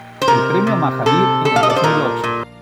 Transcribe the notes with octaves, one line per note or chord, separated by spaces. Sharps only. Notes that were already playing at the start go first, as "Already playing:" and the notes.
C5
C3 A#4
C3
C3 A4
G3 A4
F5
D#5
D5
C5
A#2 A#4
A#2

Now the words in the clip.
el Premio Mahavir en el 2008,